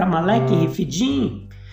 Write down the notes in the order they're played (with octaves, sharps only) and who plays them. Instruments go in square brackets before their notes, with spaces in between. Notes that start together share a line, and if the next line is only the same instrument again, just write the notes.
[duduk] C3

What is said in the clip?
Amaleque em Refidim,